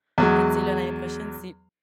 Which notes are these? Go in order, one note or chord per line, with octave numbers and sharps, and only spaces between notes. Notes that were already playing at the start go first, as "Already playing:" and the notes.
E2 F#3 G#3